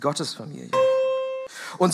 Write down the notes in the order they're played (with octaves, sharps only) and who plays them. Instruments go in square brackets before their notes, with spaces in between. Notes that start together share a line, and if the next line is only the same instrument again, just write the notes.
[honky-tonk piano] C5